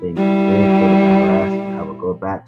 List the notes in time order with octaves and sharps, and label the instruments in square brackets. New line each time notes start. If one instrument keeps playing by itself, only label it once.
[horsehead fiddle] G3 E4